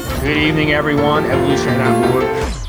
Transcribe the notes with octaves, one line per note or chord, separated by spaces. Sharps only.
C4
A2 G4
F3
A1
A#3
A2 A4
F3 G4
A1 F4
A#3 G4
A#2 G4
A3 F4
C2 G4
C4 A4